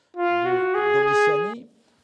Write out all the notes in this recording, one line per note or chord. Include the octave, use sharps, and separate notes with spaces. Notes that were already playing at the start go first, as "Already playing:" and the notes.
F4
F#4
G#4
G#4